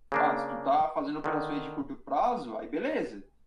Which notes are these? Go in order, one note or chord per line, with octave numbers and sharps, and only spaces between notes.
C#3 A#3 D4
D3 D#3